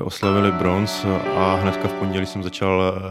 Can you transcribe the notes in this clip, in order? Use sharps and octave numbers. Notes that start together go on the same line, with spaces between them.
F#3 D4 D5 E5 E6
G4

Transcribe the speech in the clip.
oslavili bronz a hnedka v pondělí jsem začal